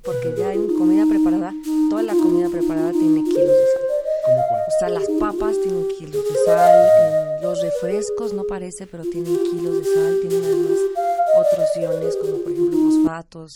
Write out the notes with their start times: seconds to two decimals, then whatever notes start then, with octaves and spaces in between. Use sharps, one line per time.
0.05 B4
0.36 G#4
0.53 F4
0.69 D#4
1.64 D#4
1.97 F4
2.08 F4
2.19 D#4
2.30 F4
2.44 F4
2.60 D#4
2.77 F4
2.93 D#4
3.26 F4
3.35 C5
3.46 C5
3.89 D5
4.05 D#5
4.21 D#5
4.37 F5
4.54 D#5
4.70 D#5
4.86 G#4
4.96 G4
5.08 D#4
5.18 F4
5.29 F4
5.39 G4
6.13 G#4
6.25 G#4
6.35 C5
6.46 D#5
6.57 F5
6.67 D#5
7.42 D5
7.58 D5
7.74 B4
7.90 G#4
8.23 G#4
9.03 F4
9.13 F4
9.25 F4
9.35 G4
9.46 F4
9.57 F4
9.67 G4
9.83 G4
10.31 G4
10.42 G4
10.53 F4
10.63 G4
10.96 F5
11.27 D#5
11.43 D5
11.59 D#5
11.69 D5
11.81 C5
11.91 B4
12.02 G#4
12.13 G4
12.23 G4
12.34 F4
12.44 F4
12.55 F4
12.71 D#4